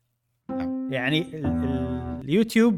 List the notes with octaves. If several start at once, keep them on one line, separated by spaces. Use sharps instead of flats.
C4
E2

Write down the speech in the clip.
نعم. يعني ال ال اليوتيوب